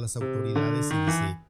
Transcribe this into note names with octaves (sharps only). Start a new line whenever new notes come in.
C3
D3
D#3
E3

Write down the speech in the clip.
las autoridades y dice,